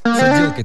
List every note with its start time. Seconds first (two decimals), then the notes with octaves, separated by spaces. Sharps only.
0.05 A#3
0.19 C4
0.31 D4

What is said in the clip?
С отделкой.